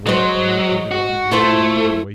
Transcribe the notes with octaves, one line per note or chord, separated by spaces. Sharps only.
F#3 G#3 C5
F#4
A3 E4 F4 C5